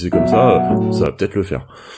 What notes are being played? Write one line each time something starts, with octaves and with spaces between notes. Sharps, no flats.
B2 F#3 E5
F#5
A2 F#3